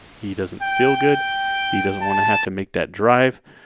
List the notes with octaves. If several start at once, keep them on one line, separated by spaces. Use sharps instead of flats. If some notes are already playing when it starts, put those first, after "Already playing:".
G5
G5
A5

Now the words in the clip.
He doesn't feel good. He doesn't want to have to make that drive.